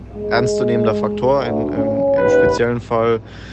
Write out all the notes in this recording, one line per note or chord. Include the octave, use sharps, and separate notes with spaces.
G#3
D2
C#4
D#2 B4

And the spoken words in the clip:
ernstzunehmender Faktor, in, im, im speziellen Fall